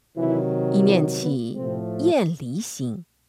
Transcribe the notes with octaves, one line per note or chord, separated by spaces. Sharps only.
C3 D#3 E3 F#3 E4
E3 E4
B3
A2 C3 F3 A3 C4